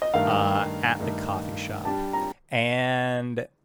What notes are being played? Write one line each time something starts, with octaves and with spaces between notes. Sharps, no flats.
D#5
G2 D#3 A3 D#4 A#4 F5
G2 D#3 A3 D#4 A#4
G3 D4 G4 A5
A#5